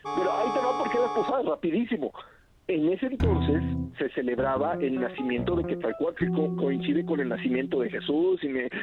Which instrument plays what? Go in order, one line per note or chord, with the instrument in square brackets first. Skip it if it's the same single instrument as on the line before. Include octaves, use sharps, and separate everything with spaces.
[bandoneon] D3 G#4 C#6 D6
[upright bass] E2 C3
[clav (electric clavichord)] C#2
G#2
F3
F#3
G#4
B1
D#2
F3
E5
[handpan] F3 F#4